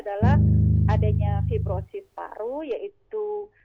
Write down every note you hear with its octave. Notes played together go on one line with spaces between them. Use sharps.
D#2 G#2